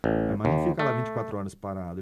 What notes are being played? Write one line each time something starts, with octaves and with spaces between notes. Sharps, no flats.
A1
D#2
A3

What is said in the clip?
é, mas não fica lá 24 horas parado.